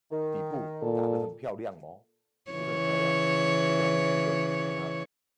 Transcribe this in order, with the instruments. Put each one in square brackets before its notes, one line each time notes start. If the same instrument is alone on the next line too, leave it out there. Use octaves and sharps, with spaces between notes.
[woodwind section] D#3
[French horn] A#2 [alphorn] A4
[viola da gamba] C#3 E3 C#5